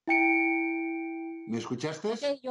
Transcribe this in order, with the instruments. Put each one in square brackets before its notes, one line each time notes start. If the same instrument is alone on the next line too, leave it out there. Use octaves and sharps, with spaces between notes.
[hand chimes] E4 G5 C#7 D7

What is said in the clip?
¿Me escuchaste?